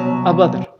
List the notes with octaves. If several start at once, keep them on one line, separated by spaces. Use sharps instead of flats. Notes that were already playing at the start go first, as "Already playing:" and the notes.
Already playing: C2 B2 F#3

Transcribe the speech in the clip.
à Badr,